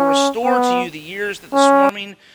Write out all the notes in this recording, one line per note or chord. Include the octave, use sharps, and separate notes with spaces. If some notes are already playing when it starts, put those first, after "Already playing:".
Already playing: C#4
B3
C#4